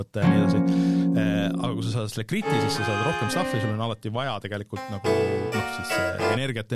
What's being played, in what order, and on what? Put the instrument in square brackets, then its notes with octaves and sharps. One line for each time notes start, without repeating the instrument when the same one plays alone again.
[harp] F3 F#3 A#3 C#4
[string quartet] D3 D#3 C#4 G#4 A4
F4 G#4 D6 D#6 G6
C4 D4
[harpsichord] C4
B1 E3 A3 B3 E4 C#6
A#3 F#4 A#4 D5
D#4 E4 A#4 C#5 E5 F#5
A2 E3 B3 D4 E4 F4